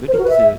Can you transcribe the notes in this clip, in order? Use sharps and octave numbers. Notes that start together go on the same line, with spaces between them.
C5
A#4
F#4
B4
E5